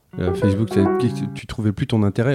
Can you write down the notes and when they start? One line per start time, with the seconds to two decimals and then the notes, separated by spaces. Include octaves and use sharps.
0.13 F#3
0.27 G4
0.42 F#3 B4
0.71 G3 F#4
0.78 E4
0.85 F#4
0.99 C#3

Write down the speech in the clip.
Euh, Facebook, tu trouvais plus ton intérêt.